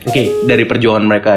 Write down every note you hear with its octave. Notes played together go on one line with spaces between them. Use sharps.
F5
D5
G#4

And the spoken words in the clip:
Oke. Dari perjuangan mereka.